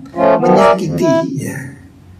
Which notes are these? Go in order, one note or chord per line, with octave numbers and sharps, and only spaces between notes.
F3 A3 C#4 F4
D#3 F3 B3
A#4 D5 E5 G#5
F2
E4